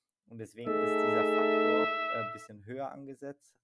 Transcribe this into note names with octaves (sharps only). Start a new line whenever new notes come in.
A3 D#4 G#4 A4 E5